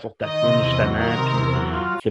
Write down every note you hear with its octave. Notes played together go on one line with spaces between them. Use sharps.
D#3 D#5
C3
E2
F#3
D#3 A#4
C3
E2
F#3
F4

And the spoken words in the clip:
sur Tatooine, justement, puis c'est